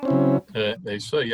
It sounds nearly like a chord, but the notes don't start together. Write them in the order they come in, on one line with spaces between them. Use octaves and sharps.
C4 C#4 E4 C#3 F#3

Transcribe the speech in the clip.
É, é isso aí.